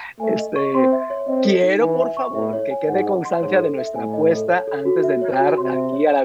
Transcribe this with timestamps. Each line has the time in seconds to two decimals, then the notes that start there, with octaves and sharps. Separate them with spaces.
0.20 A3 G#5
0.39 D#5
0.56 C#6
0.74 C4 C6
0.92 E5
1.10 C#5
1.27 C4 D#5
1.45 A4
1.63 D#4
1.81 E3 G#5
1.99 E5
2.17 C#6
2.35 A2 E5
2.53 C#5
2.71 G#5
2.88 G#2 F#5
3.06 D#5
3.25 C6
3.42 G#2 C#5
3.60 A4
3.78 E5
3.96 A2 G#5
4.14 D#5
4.32 A4
4.50 C#5
4.68 A4
4.85 F#4
5.03 E5
5.21 C#5
5.39 F#4
5.57 C3 C6
5.75 E5
5.93 C#5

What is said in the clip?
este, quiero por favor que quede constancia de nuestra apuesta antes de entrar aquí a la